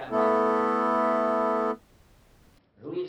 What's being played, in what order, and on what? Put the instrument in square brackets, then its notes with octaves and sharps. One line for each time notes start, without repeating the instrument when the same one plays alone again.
[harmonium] A3 B3 E4 A4